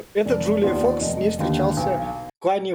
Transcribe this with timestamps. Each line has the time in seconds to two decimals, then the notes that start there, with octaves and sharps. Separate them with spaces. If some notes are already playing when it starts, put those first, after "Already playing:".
0.25 F1 D5
0.63 D#2 D#3 B3 F4 D5
1.01 F1 D#5
1.39 D#2 D3 F5
1.76 B1 F5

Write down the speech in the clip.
Это Джулия Фокс, с ней встречался Клани